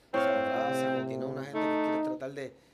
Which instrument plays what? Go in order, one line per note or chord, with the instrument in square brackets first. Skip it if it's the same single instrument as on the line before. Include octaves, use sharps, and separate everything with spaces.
[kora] A2 C#5 F5 [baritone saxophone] C4
[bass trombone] C3
[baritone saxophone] A3 [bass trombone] D#4